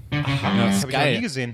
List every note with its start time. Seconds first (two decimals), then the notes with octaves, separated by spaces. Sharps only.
0.12 D3
0.27 C#3
0.43 G2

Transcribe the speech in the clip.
Aha, Ja. das habe ich noch nie gesehen.